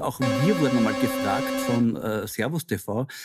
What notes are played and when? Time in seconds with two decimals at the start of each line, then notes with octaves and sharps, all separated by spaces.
0.22 C4 C#5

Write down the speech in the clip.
Auch wir wurden einmal gefragt von äh, Servus TV